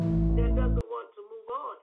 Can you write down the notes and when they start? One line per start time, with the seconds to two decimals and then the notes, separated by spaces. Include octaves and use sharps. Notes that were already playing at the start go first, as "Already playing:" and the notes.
Already playing: A2 E3
0.10 A1
0.30 A1
0.51 A2